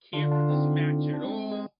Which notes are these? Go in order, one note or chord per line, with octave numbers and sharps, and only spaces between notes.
D3 D4 F4
D4 F4
C4 D#4
D4
G#3 C4
G#3